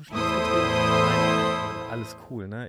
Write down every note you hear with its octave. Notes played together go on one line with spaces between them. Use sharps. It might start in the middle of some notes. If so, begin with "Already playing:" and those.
E2 A2 E4 A4 C5 D#6